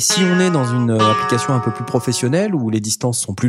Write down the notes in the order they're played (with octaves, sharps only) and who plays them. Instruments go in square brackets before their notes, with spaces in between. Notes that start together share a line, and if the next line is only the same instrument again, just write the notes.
[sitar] G#3
[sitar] F#3 [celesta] G#4 D6